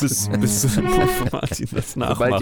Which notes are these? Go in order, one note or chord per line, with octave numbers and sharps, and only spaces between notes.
G#2
F#4